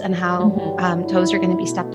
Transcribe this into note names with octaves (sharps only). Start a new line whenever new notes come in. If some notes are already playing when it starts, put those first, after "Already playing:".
Already playing: G2 D3 F#3
G4
E4
B2 A3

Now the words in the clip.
and how mm-hmm. um, toes are going to be stepped